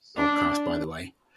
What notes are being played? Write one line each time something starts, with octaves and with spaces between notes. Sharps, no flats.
D4